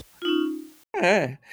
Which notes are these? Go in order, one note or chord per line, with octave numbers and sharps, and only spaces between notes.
C#4 D#4 F4